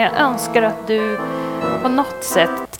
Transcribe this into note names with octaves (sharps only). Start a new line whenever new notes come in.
E3 A3 A#3 E4
C5 D5
E3 A3 C4
F#2 A#2 E3 E5 E6
C5
B3 C4 E4 G4